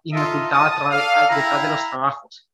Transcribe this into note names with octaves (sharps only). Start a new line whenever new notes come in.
D#4 F4 A4 D#5 E5
A5 D#6
A4 D5 F5
E4 G5 A#5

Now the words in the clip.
y me ocultaba detrás de los trabajos.